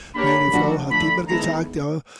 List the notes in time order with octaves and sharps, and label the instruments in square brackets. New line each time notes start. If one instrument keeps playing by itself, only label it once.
[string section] A#3 D4 G4 A#4 C#5 [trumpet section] B5
[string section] F3 A3 D4 F#4
[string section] D3 F3 A3 D4 [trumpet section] B5
[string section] D#3 G#3 B3 E4 A4 [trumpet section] A#5